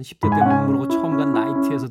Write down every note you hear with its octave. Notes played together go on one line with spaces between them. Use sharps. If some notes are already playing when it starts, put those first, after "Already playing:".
G#2 B5
G#5
F#5
C#4 G#5
C#4
E4
C#4
E4
C#4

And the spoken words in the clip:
10대 때 멋모르고 처음 간 나이트에서